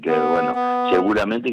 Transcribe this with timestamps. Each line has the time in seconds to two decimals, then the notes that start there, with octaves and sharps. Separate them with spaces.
0.08 B3
0.55 B3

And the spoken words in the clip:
que bueno, seguramente